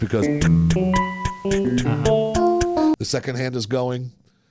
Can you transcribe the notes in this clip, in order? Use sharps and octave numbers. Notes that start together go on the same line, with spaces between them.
D3
E2
F#3
B5
G3
B2
D3
A3
F4
D#4